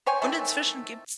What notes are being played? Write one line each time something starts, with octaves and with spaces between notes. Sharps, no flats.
C5 C#5 G5 G#5
D#3 E3 A3 C4